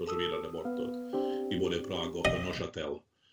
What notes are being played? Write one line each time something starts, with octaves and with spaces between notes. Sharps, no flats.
A4 D#6 E6
B3 F5
C4 D4 G4
D#5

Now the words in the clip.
och så vidare bortåt i både Prag och, och Neuchâtel.